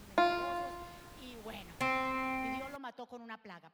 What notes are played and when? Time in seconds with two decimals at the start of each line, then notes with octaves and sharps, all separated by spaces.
0.18 F4
1.81 C4